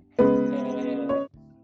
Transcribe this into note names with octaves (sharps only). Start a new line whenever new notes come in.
C#3 G#3 B3 B4
C#5